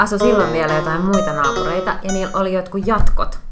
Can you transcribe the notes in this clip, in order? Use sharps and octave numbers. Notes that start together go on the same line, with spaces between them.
G#3
A#2
F3
D#5
A#3
F#3
F#5